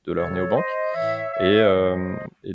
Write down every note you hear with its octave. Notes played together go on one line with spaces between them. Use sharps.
C3 D#3 A4 C#5
C5 D#5
A2 E3 C#5 E5
C#5 E5
A2 E3 C5 D#5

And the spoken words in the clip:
leur néobanque. Et, et,